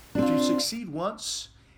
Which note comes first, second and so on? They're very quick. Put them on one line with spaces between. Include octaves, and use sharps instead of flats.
D4 C4 F4